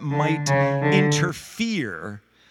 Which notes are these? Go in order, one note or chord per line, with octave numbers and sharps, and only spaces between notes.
D3
C#3
D3